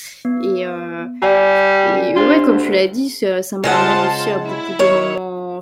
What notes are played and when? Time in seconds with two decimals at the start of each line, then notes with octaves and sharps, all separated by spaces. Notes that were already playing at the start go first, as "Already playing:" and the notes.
0.25 B3
1.22 G3 D5 G#5
2.16 D4 F4 G4 C5
2.51 D2
3.64 C#3 G#3 F4 C5 F#5 A5
4.45 E4
4.79 D#3 C#5